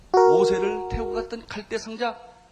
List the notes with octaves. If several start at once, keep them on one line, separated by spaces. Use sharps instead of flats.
F#4 A#4